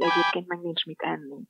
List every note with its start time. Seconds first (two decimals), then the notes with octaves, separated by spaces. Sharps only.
0.01 B5
0.04 G#5
0.07 D6
0.10 G5